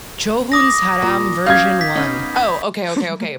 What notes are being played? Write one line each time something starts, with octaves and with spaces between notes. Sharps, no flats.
D6 D#6 A#6
A#2
F#3 C#4 F5 G6 G#6
B6
B3 C#4 D#4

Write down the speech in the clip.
Chohun Haram version one. Oh, okay, okay, okay.